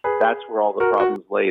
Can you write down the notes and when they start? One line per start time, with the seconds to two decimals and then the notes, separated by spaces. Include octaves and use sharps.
0.04 G#4 B4
0.80 F#4 A#4
1.00 F#4